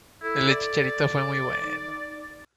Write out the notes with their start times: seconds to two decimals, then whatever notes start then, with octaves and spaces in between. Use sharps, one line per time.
0.23 E4 A4
0.50 D5
1.62 D#4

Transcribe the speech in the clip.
el chicharito fue muy bueno.